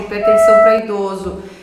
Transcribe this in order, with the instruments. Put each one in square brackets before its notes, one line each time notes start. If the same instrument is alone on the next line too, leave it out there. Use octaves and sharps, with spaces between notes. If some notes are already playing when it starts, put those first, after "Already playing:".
[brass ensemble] E5